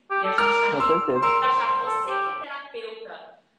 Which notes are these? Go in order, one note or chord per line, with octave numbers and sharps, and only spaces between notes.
G4
A4
A#4 D6 F6
C6 E6
C5
A#4 C6 E6
C5
A#4
C5
A4
G4